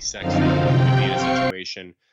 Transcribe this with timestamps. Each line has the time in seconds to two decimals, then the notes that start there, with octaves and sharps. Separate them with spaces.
0.17 F#2 D3 F3 C4 D#4 F5
0.58 C3 G5
1.08 C4 F5 G5 C#6 C7 C#7